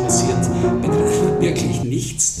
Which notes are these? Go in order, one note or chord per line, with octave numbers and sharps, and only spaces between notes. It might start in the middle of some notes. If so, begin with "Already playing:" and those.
Already playing: C2 F#4
A#2 F3
C2
A#2 F3
D#2 F4
D#3 F#3
G#4
D#2 F#4
D#3 F#3 F#4
C2
A#2 F3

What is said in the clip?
passiert mhm. wirklich nichts.